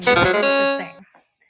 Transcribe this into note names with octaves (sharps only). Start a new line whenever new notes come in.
B3
F3
F#3
G#3
C#4